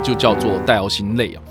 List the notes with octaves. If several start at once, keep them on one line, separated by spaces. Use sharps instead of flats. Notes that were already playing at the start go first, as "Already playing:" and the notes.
Already playing: D3 G4
G2 F#3 B3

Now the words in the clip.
就叫做代奥辛类啊。